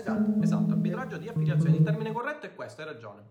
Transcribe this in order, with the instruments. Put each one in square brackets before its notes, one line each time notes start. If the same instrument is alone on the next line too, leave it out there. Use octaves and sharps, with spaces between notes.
[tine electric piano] A3
G#3
E3
D#3
D3
E3
D#3